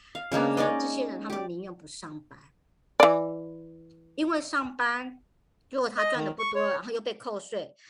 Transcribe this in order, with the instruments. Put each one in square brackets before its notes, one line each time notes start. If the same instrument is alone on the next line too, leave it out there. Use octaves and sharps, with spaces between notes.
[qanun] F5
C#3 G#3 A#3 D4
C#4 D#4 D5 D#5
G4 D5
[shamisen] E3 D5
[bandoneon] D#5
D#3
C#6
C#5